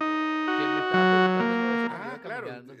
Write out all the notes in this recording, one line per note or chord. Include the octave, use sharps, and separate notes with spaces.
D#4
F#4
F#3
A#3